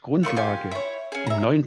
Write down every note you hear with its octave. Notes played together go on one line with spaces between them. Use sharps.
A3 A#3 C6 C#6
F4 G4 G#5
E4 C#5
C#4 G#4
E5 A#5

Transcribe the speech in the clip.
Grundlage im Neuen